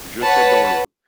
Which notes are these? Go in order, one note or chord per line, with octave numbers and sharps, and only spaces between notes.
B4 C#5 F#5 A5